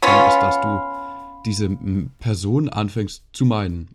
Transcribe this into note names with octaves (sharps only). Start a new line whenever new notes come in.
B3 C#4 F4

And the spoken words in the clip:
kommt, ist, dass du diese Person anfängst zu meiden.